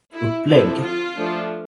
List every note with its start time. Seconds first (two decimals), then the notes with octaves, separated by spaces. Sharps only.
0.13 E4
0.47 D3 F3 C4 E4
0.81 F4
1.15 F3 A3 D4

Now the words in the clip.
upplägg.